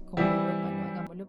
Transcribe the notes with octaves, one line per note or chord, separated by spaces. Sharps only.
E3 G3 C4 E4 G4